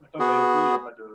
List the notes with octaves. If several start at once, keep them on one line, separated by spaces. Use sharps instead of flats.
B3 F#4 G#4